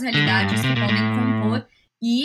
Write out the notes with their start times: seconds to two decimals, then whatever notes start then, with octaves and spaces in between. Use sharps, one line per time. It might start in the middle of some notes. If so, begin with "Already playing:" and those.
0.14 D3
0.27 A2
0.40 G2
0.52 A2
0.64 C3
0.76 A#2
0.89 A2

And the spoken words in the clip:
realidades que podem compor e